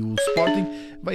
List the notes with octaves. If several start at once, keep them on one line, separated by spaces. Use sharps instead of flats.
C#5
G#4
E5
D4